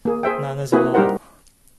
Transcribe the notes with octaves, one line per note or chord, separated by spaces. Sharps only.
A#3 G#4
G#4 C5 E5 G5
A#3 C4 E4 F#4 G#4 B4
G3 D#4 G4 A#4 C5 F#5